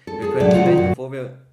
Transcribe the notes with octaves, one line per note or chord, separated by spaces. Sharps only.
A4
G#4 A4
D2 A2 F#3 D5
C#3 F4 F#5
D#3
F#2 A#2 F#4